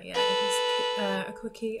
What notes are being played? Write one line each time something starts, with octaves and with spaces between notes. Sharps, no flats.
A4 B4